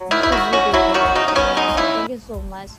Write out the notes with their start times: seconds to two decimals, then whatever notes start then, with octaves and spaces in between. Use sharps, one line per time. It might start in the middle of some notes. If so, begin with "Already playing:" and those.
Already playing: F#3
0.11 D#3 E4
0.23 E4
0.32 D#3 F#4
0.53 C#4 F#4
0.74 F#3 E4
0.94 D#3 F#4
1.15 C#3 D#4
1.28 D#4
1.35 B3 C#4
1.57 G#3 D#4
1.77 C#3 E4